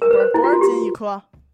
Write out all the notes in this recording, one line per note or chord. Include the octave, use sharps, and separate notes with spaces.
A#4
B4
C5
E4
F4
F#4
G4